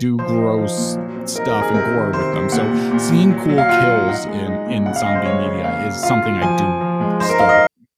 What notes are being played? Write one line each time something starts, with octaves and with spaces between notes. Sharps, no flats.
F3 C5
D#4
F3
A#2
F#3
C4
D#4 A#4
A#4
D#4
G#4
C3 A#4
D#3
C3 C5
C3
A#2 F#5
A#2
A#2
A#2
F#3
F#3
F5
F4 F#5
F#3
D#4 F#5
G#3
D#4
A#2
C#3 F#5
F5
G#3 D#5
C5
G#3 C#5
C#3
A#3 F5
F#3
F4 F5
F4
F3 G#5
F3
F3
G#3
D#4 C5
A#4
D#4 F5
D#5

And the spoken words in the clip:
do gross stuff and gore with them. So seeing cool kills in in zombie media is something I do still